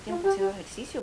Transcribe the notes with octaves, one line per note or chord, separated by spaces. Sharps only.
F4
G4
G4